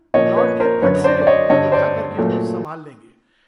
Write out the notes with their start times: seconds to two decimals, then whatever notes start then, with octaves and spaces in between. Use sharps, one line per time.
0.14 A#2 F3 A#3 C#5 D#5
0.36 B4 C#5
0.60 A#4 C5
0.82 F#2 D3 F#3 B4 C#5
1.04 C5 D5
1.21 D5
1.27 C#5 D#5
1.50 G2 D3 G3 C#5 D#5
1.72 C5 D5
2.18 A#2 F#3 A3